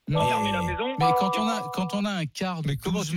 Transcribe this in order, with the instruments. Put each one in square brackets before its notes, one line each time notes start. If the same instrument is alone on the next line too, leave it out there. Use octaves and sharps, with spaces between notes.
[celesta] B4 D5 A5 D6
B4 F#5 B5 D6